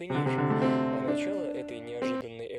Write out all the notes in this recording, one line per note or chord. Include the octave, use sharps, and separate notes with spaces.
C3
D3
C3
D3
A3
C4
D4
C4